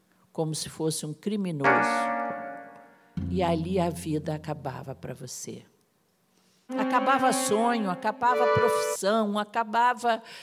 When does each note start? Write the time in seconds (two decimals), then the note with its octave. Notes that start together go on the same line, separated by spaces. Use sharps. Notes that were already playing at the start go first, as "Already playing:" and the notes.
1.64 A#3 C#4 D4 F#5
3.17 F2 E3
6.72 C4 C#4
8.28 A4 B4 D5